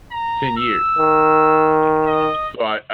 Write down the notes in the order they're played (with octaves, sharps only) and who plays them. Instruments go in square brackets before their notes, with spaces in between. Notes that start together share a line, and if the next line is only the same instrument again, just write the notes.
[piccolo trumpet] A#5
E6
[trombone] D#3
[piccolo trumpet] D#5